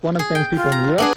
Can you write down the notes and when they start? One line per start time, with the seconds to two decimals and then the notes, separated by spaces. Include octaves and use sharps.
0.19 G#4
0.35 G5
0.56 F4
0.72 A#5
0.98 B3 D4 G#4 D6